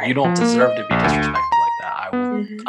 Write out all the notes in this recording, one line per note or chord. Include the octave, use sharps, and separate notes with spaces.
F3
A#3
D#5
A#1
D2
C6
A#5
B3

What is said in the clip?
right. you don't deserve to be disrespected like that i will Mhm.